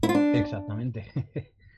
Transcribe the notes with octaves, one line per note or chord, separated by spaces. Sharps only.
E4
F4
D4